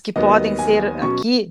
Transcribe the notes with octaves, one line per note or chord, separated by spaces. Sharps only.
D#2 D#3 F#3 B3 D#5
G#5
B2 F#3 C#4 C#6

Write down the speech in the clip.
que podem ser aqui